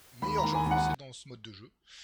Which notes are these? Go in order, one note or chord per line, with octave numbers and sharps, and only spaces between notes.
D#2 B5
A#5
D#2
G#5
D#2
F#5